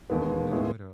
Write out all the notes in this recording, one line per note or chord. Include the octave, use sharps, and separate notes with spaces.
E1 D#2 D#3 G#3 B3
A2 E3 G#3 B3 E4